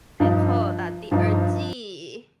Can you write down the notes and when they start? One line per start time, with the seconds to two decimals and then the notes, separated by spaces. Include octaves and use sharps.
0.20 G2 F3 D#4
1.11 G2 F3 D#4